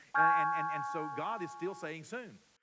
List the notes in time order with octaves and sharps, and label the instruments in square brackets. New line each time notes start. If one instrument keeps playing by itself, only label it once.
[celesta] G#5 C#6 F6 G6 G#6